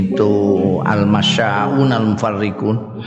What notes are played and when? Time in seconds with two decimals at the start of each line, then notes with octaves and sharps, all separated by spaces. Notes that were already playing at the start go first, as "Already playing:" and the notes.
Already playing: G#3
0.10 C4 G4 C#5
0.28 G#3
0.47 C4 G4 C#5
0.65 C#3
0.83 F3 G#3
1.02 C#3
1.20 F3 G#3
1.39 C3
1.56 G3 C#4 G#4
1.75 C3